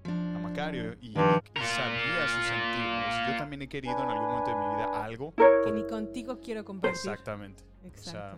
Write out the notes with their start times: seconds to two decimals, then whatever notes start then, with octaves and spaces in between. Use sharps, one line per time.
0.05 F3 D4
1.15 G2 D#3 F3
1.56 F4 A#4
3.87 D4 B4 G#5
5.38 E4 A#4 C#5
6.84 C5